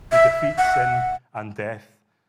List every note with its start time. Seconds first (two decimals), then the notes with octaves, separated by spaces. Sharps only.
0.12 E5
0.58 F#5